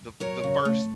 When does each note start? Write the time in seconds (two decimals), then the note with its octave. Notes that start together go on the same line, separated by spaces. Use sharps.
0.20 F#3 A#4 C#5
0.44 C#3
0.65 A3